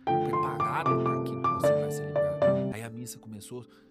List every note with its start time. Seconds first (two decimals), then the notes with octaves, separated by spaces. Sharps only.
0.07 D3 F3 A3 G5
0.33 C6
0.60 D6
0.85 C3 F3 A3 D6
1.06 D6
1.44 D6
1.63 D3 A3 D5
2.16 D5
2.42 C3 D5
2.46 G3